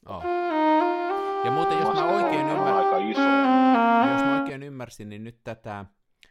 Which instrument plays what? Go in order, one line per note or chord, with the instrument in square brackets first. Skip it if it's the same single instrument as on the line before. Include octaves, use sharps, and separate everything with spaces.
[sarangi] F4
D#4
F4
G4
F4
D#4
G4
C#4
C4
A#3
C#4